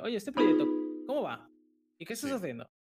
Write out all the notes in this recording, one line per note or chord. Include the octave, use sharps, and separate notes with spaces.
B3 D#4 F4 G#4 B4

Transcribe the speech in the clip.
Oye, este proyecto, ¿cómo va? ¿Y qué estás haciendo?